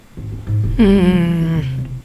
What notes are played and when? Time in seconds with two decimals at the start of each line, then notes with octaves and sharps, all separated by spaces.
0.17 G#1
0.32 C#4
0.47 G#2
0.64 E1
0.95 G3
1.12 C#3
1.25 D#3
1.42 D#2
1.55 C3
1.78 E1